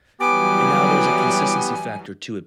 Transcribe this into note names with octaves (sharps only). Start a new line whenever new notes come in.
E3 F#3 G3 B3 G4 G#5 D6